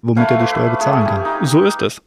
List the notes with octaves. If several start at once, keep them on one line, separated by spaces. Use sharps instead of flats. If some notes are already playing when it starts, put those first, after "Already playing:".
A3 B4 F5 G#5
B4 D6
A3 G#4
G4 G#5
D#4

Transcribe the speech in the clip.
womit er die Steuer bezahlen kann. So ist es.